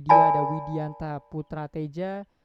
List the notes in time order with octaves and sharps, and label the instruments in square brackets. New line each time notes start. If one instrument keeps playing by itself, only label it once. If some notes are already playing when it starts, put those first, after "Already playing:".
[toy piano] A#4 D5 G#5 A5 B5